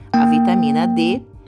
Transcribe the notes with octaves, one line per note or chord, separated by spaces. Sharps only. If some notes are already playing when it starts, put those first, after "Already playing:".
A#3 G5